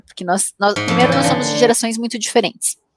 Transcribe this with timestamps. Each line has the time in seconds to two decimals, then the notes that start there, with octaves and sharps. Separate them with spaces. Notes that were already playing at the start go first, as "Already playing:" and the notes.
0.76 G#2
0.88 F2
1.00 E2
1.12 C#3
1.24 D3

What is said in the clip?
Porque nós, nós, primeiro, nós somos de gerações muito diferentes.